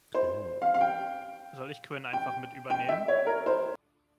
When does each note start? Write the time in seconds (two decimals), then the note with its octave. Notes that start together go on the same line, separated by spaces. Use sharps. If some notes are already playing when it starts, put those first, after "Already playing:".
0.14 C5
0.62 F5
0.74 F5
0.81 G5
2.13 G5
2.70 G5
2.89 E5
3.08 C#5
3.27 A#4
3.46 C5